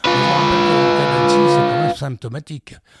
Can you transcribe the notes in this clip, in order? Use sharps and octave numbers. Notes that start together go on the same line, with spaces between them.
F4 B4